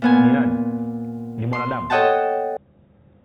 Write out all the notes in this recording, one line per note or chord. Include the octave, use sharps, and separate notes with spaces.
A#2 B3 G#5
C6
A4 C#5 D#5 F#5 G5 A5